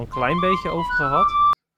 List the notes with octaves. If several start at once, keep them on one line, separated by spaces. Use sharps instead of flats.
C6
C6
D6
C6
C6
B5
F#6
E6
D6
D6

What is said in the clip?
een klein beetje over gehad.